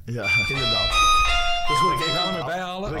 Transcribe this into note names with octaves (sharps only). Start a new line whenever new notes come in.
D6
E5
D#6
F5
C6
E5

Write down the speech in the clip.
Ja. Inderdaad. Dus Goed, we gaan hem erbij halen.